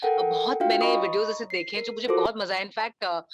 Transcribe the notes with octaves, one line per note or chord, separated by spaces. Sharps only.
A4 A#4 F#5 G5
D4 F4 F#4 F5 G5
D#5 A#5 B5 C#6 D#6
C7
A#4
F4 F#4 A4 A#4 C5 D6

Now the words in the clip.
बहुत मैंने वीडियोस ऐसे देखे हैं जो मुझे बहुत मज़ा है in fact